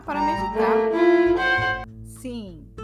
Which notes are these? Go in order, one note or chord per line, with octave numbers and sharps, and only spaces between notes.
G3 A#5
A3 A#3
E4 F4
C5 F#5